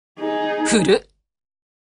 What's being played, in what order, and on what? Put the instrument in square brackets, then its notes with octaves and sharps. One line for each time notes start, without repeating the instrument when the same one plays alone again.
[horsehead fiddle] D#4 G#4